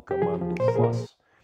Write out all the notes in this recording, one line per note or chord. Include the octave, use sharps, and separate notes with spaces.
G4
F3 G#4
F3
A#2 C5
A#4
G#4
A#2
A#4